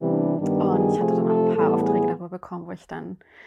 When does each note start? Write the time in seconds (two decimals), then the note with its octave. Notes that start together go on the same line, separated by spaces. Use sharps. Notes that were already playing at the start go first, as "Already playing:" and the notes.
Already playing: C3 E3 G3 B3
0.10 D4
0.38 G2 D#3 G3 B3 D4
0.68 G#4
0.97 C3 F3 A3
1.26 A4
1.54 A2 E3 G3 B3 A4
1.83 G#4